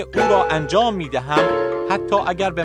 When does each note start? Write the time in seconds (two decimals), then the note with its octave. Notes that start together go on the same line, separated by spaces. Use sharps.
0.17 A4 B4 C#5 F#5 G#5 A5
1.36 F4 A4 A#4 C#5 F5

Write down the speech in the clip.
او را انجام می دهم حتی اگر به